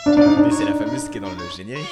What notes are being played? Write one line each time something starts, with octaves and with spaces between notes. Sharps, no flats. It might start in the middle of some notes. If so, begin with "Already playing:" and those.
D4
D4
D#4
D4